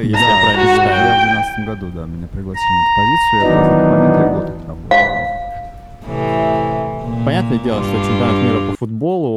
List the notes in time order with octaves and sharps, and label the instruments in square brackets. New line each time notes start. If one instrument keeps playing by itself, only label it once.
[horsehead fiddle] A#5
F#4
G5
[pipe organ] A#5
D#3 E3 F#3 B3 D4 D#4
[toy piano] F5
[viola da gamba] A2 C3 E3
A#2
G2 D4 F4